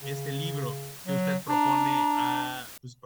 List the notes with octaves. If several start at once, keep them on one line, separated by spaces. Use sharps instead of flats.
C#3
F#3
D4 A#5